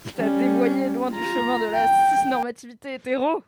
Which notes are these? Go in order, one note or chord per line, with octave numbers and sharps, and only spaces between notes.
G3 C#4
F4 A#5
G5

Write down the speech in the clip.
T'as dévoyé loin du chemin de la cis-normativité hétéro.